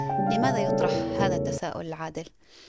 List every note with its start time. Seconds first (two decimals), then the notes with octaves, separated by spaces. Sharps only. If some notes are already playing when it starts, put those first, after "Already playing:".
Already playing: C#3 A5
0.09 G5
0.18 G3 D4
0.26 F5
0.43 C#3 E5
0.55 C#5
0.68 G3 D4 A4
0.80 A#4
0.93 E2 A4
1.07 C#5
1.18 C#3 F3 A3 D4 A#4